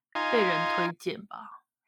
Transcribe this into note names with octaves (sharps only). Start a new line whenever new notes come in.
D#4 F4 G#5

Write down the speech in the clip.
被人推荐吧。